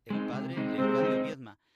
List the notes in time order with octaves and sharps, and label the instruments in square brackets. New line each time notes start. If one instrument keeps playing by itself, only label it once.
[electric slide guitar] G#3 C4 D#4
C3
D#3 G#3 C4 D#4
[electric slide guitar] C3 [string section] G#3 C4
[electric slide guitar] D#3 G#3 C4 D#4